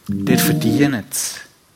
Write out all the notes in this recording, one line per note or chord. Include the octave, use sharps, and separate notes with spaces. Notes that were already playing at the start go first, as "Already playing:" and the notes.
G2
F3 A#3
D#3
A#3 D4